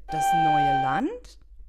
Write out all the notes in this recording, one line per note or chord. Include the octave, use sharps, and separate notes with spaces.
G5